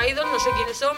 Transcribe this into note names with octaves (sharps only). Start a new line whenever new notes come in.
B4 C5 G5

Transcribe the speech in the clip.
Idol, no sé quiénes son,